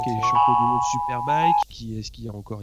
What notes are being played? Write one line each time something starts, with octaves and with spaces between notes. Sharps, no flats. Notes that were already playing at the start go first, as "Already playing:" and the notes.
Already playing: F#5 A5
C#6
G#5 B5
A5
G#5